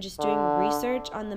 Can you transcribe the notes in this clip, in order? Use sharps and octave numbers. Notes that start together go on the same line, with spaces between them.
D3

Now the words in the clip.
just doing research on the